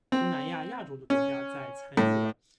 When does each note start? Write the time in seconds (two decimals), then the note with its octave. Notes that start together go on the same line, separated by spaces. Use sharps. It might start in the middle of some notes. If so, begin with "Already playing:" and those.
0.12 C4
1.10 C#4
1.97 A2